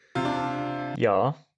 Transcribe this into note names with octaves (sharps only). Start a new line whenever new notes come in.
C3 F4
D4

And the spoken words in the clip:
Ja.